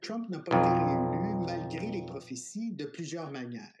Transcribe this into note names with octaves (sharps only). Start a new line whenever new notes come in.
B1 F2